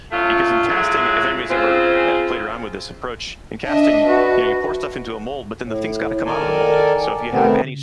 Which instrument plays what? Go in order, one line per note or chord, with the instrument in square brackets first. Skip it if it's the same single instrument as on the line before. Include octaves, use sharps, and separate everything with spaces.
[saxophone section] F#3 A3 C#4 D4 F4
F#3 G#3 A3 C#4 E4 F4
C#3 C4 F4
[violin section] D4 D#5 E5
[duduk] F#4 [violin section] B4
[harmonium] A2
D#3 A4 A#4 D5 G#5
C3 D#3 A3 B3 C4